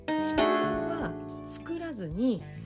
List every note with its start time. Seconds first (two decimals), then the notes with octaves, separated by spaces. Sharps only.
0.08 D#4
0.38 A3 D4 F#4 G#4